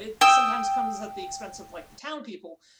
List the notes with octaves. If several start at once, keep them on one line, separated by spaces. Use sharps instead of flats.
G5 D#6 E6